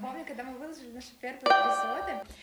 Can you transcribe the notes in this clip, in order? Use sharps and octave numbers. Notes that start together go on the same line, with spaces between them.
D5 G5